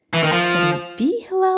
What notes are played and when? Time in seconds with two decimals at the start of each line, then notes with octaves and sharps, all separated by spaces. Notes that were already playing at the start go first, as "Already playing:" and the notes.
0.14 E3
0.23 D#3
0.32 F3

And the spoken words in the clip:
Прибігла